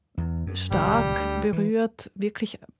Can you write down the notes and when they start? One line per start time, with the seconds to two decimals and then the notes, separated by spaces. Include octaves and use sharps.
0.18 E2
0.47 F#2
0.71 D#1 C#2 F3 G3
1.14 D2
1.53 E3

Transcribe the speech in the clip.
stark berührt, wirklich